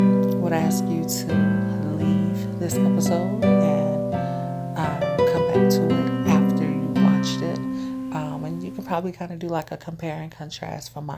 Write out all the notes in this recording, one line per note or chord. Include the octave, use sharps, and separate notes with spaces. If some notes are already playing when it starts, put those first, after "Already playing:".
Already playing: B2 G3 B4
B2 G3
A2 G3 C5
A2 G3
B2 G3
E5
B2 G3 D5
C3 F3
C3 F3 E5
D5
B4
B4
B2 G3 G4
C4
B2 G3
C3 G3 C4